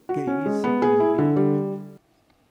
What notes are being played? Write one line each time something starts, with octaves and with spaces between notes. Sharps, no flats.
F#4
C#4
G#3
B3
G#4
E4
D3
G3